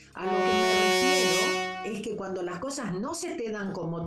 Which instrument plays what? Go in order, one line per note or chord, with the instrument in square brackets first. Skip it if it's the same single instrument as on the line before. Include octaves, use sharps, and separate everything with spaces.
[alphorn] F#3 [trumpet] F#4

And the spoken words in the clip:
A lo que me refiero es que cuando las cosas no se te dan como